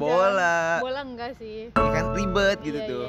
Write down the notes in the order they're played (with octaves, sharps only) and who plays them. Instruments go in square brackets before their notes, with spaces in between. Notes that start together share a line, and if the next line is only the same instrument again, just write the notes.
[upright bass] F1 B2 [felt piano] A3 [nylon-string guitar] C#5 [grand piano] C#6 E6